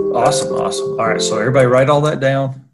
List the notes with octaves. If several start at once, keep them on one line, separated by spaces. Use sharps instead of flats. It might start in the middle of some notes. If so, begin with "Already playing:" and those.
Already playing: D#3 G3 G4
C5
G4
G4
F3 A3 G4
A#4